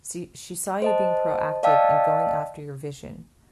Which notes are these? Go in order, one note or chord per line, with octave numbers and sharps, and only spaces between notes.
C5 D#5 A5
D5 D#5 F5 G5 A5 E6